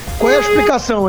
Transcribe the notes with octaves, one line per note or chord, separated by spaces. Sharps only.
G#4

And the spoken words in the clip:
Qual é a explicação?